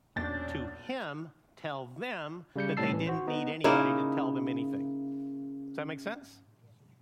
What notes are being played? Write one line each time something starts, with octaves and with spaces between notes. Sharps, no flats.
B1 E2 A#2 C#4 D4 G6 A6
C#3 G3 G6 C#7
A2 C3 G3 A5 E6 C7
A1 E3
F#4 C5
B3 D#4
C#3 A#3 D#4 E4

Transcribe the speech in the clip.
to him tell them that they didn't need anybody to tell them anything. Does that make sense?